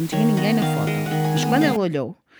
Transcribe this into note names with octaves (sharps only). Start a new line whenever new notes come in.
D#3 C#5
B3 D#5
D#3 F5
G#3 D#5
F#5
D#3
G#5
B3
G#5
C#3 F5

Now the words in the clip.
Não tinha ninguém na foto. Mas quando ela olhou,